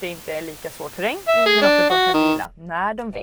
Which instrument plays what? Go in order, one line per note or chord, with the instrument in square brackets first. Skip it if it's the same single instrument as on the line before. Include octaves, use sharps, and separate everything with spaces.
[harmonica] E5
G#4
D4
F#4
D#3